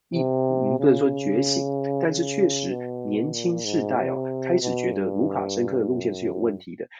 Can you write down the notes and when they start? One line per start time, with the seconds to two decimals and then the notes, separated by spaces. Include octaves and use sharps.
0.14 C3
0.79 C#3
2.06 C#3
2.70 B2
3.33 A#2
3.65 G#2
3.98 C3
4.62 B2
4.93 G2
5.89 F#2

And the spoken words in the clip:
一我们不能说觉醒，但是确实。年轻世代哦，开始觉得卢卡申科的路线是有问题的。